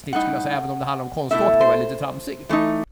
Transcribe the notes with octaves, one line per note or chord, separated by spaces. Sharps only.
A2 G3 D#4 F#5
B2 A3 E4 E5
C5
E3 A3 D#4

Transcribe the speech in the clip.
snitt skulle jag säga, även om det handlar om konståkning och är lite tramsig.